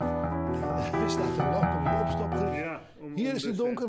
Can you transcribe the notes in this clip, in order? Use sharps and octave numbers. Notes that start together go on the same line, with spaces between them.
E2 B3 D4
E2
C#4 E4
B2
D4 F#4
E2
E2 E4 G4
B2
E2 D5 F#5
E2
E2 E5 G5
E2
B2 D5 F#5